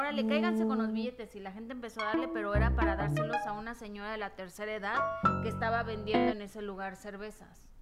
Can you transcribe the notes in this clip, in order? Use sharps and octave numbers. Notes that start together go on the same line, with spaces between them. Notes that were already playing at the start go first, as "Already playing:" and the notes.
A3
C#6
E4
C2
E4
D3
D#5
G#5
E5 C#6 F6
F#1 E6
B3 F4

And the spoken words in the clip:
Órale, cáiganse con los billetes. Y la gente empezó a darle, pero era para dárselos a una señora de la tercera edad que estaba vendiendo en ese lugar cervezas.